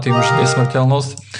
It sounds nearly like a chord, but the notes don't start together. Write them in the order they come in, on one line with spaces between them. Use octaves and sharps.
G4 A#5 D#5 F5 A#4